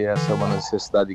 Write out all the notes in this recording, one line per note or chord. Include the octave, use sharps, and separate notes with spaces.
D3 E3
D#3
D3
D#3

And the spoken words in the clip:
essa é uma necessidade